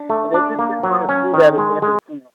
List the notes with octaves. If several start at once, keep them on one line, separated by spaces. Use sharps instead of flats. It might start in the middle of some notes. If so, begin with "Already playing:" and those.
Already playing: D4
A3
D4
A#3
F#3
C#4
D#3
G#3
G#3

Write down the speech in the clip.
and they just didn't want us to do that at the end of the season.